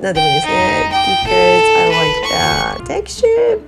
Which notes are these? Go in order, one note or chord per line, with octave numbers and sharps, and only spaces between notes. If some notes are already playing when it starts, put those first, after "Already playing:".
G5
D#4
G5
A4
B4
C#6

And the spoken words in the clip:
何でもいいですね Because I like the texture?